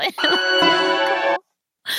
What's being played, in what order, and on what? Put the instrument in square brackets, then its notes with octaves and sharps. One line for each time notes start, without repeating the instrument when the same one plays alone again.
[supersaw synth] E4 F#4 C#5 [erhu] F#6
[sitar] E4 [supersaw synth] C#5 G5 A5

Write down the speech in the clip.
and it looks really cool.